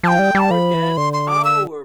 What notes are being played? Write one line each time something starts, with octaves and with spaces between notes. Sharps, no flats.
F3 G5 A5
G3
G3 A5
F3 B5
E3
D3 C6
C6
D6
E6